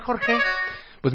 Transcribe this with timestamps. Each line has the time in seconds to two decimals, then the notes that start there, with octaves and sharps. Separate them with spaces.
0.22 C#5
0.27 D#5
0.33 D5
0.38 C#5
0.43 F#4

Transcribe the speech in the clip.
Jorge? Pues